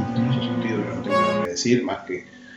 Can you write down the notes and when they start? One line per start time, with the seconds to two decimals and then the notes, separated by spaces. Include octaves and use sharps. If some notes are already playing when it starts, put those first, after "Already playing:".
Already playing: A#2 F3 B3
1.10 A#2 F3 G#3 C#5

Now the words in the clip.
En ese sentido yo no tengo nada que decir, más que...